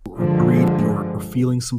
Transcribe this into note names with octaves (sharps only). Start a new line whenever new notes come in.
G2 D3 F3 G#3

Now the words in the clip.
or greedy or, or feeling some